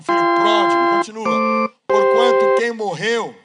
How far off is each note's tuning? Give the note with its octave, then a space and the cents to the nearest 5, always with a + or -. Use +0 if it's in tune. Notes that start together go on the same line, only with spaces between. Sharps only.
F4 -35 G5 +30 C6 -20
A3 +10 C5 +0 D6 +0
G4 +10 C5 -5